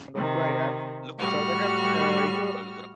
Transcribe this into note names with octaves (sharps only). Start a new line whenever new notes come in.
C3 D#3
A2 G3 F#4 F6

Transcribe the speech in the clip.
menurut gua ya. Lu kurang Soalnya kan eh, itu lu kurang